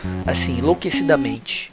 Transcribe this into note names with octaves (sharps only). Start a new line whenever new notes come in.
F#2
F2
C#4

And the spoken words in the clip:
assim, enlouquecidamente.